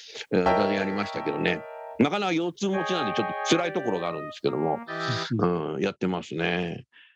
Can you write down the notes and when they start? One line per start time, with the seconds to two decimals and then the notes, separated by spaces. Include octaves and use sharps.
0.46 A#4 C#5 D#5 E5 G5 A5
2.73 G#4 C#5 D#5 G5 G#5
3.61 G4 D5
4.01 D#5
4.45 A#3
4.88 E3 E4 G4 D#5 G6 A6